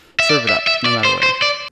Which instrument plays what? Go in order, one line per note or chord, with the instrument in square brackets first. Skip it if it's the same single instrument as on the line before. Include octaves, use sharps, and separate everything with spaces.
[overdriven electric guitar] E5
D5
E5
E5
D5
C5
C5
D5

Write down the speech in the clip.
serve it up no matter where.